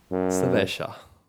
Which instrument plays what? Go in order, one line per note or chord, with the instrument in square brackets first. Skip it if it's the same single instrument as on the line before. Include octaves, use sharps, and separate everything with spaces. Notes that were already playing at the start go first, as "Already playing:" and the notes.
[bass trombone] F#2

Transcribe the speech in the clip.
Cerveza.